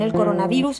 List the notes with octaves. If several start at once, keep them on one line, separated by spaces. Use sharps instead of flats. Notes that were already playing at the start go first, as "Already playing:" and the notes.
Already playing: E3 A3
F3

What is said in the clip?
el coronavirus